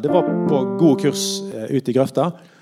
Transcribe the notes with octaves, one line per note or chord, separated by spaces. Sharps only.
D4 F4
F3 A3
G3